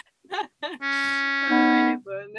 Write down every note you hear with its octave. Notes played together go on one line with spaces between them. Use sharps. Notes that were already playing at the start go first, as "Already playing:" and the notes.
C#4
B3 D#4